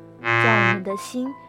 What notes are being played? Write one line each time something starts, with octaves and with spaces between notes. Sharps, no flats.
A#2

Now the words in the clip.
将我们的心